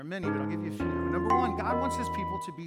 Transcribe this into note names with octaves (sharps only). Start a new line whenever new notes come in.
G#2 D#4 G#4 B4
E2 C#4 F4
F#4 F#5 G5 C6
A#4 D#5 B5